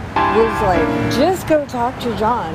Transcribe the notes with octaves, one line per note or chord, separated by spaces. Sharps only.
G2 E4 G4 G#5 A5 C6
A#3 C#4 D4 E4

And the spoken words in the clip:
was like, just go talk to John.